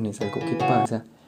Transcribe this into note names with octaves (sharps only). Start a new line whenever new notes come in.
C#3 B4
E3
C#3 F#4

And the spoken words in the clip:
no es algo que pasa.